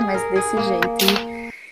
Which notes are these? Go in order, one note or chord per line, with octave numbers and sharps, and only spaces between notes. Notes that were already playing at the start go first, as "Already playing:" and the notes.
Already playing: G#4
A#4
G#4
A#3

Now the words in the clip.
Mas desse jeito.